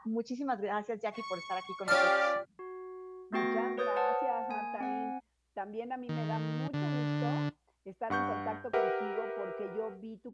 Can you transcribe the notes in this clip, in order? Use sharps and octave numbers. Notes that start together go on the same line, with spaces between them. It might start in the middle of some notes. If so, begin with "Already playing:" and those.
C#6
C#4 F4 G4 D5 A5 D6 F6
F#4
A3 B3 F#4 G5 A#6
B4 C#5 D#6 G6 A6
C5 F#5 A5 F6
A#3 G#5
C4 F#5 G#5
D#3
D3
G2 F#5 C#6 G6
G4 A#4 B4 E5 F#5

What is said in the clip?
Muchísimas gracias, Jackie, por estar aquí con nosotros. Muchas gracias, Martalín. También a mí me da mucho gusto estar en contacto contigo porque yo vi tu